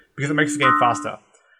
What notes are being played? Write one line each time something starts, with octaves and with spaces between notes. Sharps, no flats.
D4
C6 D#6 E6 F#6 A#6